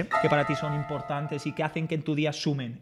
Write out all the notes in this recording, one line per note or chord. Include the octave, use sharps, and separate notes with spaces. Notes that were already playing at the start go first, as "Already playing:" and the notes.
E5 F5 A5 D#6 E6 A#6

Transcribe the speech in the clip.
que para ti son importantes y que hacen que en tu día sumen.